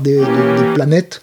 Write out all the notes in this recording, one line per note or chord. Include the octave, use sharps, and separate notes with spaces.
E3 A#3 C#4 G4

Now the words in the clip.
des, de- des planètes